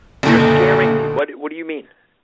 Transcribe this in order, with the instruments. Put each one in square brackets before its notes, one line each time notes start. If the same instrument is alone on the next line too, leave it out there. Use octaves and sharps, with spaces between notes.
[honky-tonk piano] F#1 A#2 [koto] D3 A3 D#4